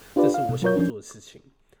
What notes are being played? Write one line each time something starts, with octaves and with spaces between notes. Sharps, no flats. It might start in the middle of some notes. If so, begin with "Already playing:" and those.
D4 F4 G4 B4 D5
F5
B2
F#3 F4 A#4 C#5 G6
F3 C#4 D4